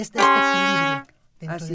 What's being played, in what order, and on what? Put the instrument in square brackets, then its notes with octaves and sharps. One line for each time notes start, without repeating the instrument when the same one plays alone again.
[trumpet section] C#4 [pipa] G4 B5 C6